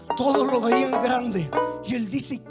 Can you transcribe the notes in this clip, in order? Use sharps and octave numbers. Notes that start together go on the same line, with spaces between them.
A#5
G#3
C#4
F#4 A4 C#5
A#3 C#4 E4
D4 D#4 B4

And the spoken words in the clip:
Todos lo veían grande. Y él dice,